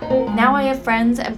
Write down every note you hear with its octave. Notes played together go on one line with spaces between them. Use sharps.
D#4
C4
A#4
G#3